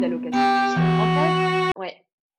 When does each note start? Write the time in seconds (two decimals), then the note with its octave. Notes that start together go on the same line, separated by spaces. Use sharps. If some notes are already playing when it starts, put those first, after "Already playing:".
Already playing: B3
0.33 B3 G4
0.76 E3 F#4